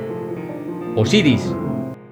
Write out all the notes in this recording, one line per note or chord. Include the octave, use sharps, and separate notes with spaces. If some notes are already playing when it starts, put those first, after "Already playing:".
Already playing: A3
F3
F3
D4
F3
A#2
F2 C3
F2
G3
F3
E3 C4
D3
A2 C3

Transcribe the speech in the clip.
Osiris